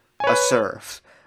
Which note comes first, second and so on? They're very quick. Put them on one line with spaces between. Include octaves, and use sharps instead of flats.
G#5 C#5 B4